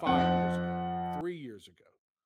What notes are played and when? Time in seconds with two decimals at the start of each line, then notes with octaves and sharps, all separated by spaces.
0.06 F2 F3 F#5